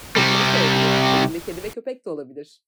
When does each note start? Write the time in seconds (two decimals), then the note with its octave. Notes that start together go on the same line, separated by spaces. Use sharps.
0.16 C3 G3